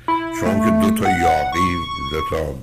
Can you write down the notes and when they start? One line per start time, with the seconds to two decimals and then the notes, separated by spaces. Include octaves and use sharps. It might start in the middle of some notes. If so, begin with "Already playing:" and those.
0.08 E4
0.46 A3
1.05 F#5
1.52 C#6
1.91 C#6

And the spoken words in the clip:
شما که دو تا یاقی دو تا